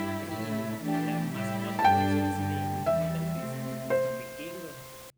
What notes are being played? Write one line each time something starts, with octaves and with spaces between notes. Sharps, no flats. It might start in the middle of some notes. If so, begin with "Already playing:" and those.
Already playing: G2 G3 E4 G4
A2 A3 E4
E3 A3 D4 G4
A2 G3 E4 G4
A5
G2 G3 D4 A4 G5
G2 D3 G3
E2 E3 G3 E5
C3 A3 C4
C5